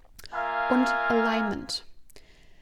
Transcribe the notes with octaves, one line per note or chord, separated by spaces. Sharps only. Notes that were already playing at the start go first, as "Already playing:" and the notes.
A#3 F4 A#4 E5 F5 G#5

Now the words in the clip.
Und Alignment.